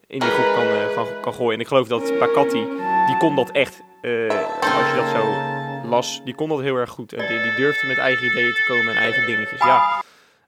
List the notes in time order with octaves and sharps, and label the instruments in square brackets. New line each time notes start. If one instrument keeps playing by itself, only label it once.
[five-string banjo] E3 C#4 A#4 [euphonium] G#3 [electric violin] B4
[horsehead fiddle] C#4 A#4
F#3 A5
[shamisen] E5 [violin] A5
[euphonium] C#3 [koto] A#3 D#4 A4 [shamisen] C4
[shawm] A4 [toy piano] D5
[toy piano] C#5
[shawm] F5 [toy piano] G#5 B5 D#6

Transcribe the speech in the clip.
in die groep kan, uh, kan, kan gooien. En ik geloof dat Bakati, die kon dat echt, uh, als je dat zo las, die kon dat heel erg goed. En die, die durfde met eigen ideeën te komen en eigen dingetjes. Ja,